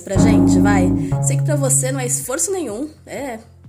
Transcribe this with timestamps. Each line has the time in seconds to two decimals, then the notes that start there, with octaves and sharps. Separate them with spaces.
0.16 G#1 D#3 F#3 C#4
1.12 C#3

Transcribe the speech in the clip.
pra gente, vai. Sei que para você não é esforço nenhum, é